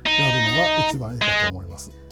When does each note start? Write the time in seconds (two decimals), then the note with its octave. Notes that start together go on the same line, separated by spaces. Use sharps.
0.06 D#4
1.22 G#3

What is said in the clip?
い、やるのが一番いいかと思います。